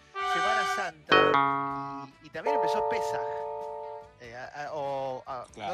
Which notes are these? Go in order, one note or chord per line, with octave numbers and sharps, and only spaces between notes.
G4 F#5 G6
G1 F#3 D#5
C#3
A4 D5 F5 A5 A#5